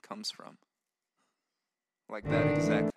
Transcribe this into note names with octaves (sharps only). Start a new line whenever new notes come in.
G#1 A#2 D3 D#3 D4
E3 A3